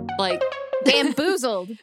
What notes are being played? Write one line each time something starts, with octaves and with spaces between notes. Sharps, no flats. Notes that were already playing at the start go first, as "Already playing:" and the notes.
Already playing: F#2 D#3 F#3 A#3
F#5
D#5
C5
C#5
C5
A#4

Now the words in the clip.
like Bamboozled.